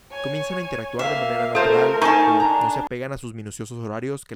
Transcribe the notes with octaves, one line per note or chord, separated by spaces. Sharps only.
C#5 G#5
A#3 E5 F5
A3 F4 A4 A#4 C5
D#4 G#5 A5 C#6
D4 A#5